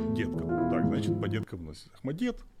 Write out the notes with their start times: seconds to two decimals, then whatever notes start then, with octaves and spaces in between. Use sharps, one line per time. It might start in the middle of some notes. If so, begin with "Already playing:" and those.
Already playing: E2 A3
0.09 B2
0.34 E2
0.49 F4
0.58 B2 E4
0.83 G#2
1.07 F3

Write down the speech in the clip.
Деткам. Так, значит, по деткам у нас есть Ахмадет,